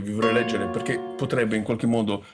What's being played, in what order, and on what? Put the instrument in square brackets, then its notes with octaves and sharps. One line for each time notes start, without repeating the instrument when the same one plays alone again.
[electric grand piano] A#3 [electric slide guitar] F4 [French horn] F#4 [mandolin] C#5